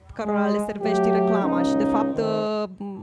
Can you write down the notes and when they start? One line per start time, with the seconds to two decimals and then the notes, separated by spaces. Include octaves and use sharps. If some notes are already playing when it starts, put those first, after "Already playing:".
0.24 G#3
0.82 F#3 A3 G4
1.42 C#2 C#4 D#4
2.14 D#3 C4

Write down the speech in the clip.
cărora le servești reclama și de fapt ă,